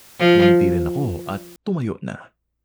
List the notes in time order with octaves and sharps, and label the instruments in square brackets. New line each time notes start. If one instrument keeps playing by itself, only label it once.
[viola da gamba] F3